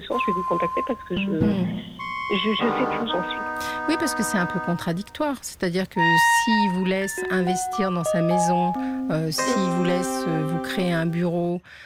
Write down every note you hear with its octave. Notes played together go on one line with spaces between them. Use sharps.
C6
G3
A#2 F3 G#3 B3
C6 C#6
D3 D#3 G3 G#3 B3
B3 D#4
A#5
A6
F#4
F#5
D6
D#5
G#5
C4
C4 G4 C5 D#5